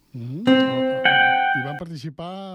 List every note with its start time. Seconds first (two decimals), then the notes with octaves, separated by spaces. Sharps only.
0.47 C4
1.05 F#5 G5